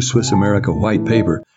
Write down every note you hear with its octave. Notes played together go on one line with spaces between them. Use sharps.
C3
G#5
C3 A5
C3
A2
E3
D5
E3 D#5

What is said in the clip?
Swiss America white paper,